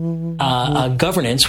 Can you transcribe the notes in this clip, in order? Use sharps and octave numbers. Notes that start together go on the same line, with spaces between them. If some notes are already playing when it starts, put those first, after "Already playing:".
Already playing: E3
D3